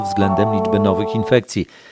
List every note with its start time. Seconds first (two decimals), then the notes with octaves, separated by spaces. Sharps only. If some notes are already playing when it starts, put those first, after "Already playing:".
Already playing: G3
0.21 F#3 A3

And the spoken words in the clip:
względem liczby nowych infekcji.